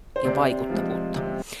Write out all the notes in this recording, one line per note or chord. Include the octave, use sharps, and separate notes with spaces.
C5
C3 D5
F3 G#3
C3